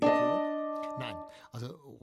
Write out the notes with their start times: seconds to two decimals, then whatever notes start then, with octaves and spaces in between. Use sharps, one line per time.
0.02 D4 D#5